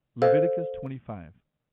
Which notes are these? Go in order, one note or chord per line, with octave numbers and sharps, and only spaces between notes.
A4 C5 F5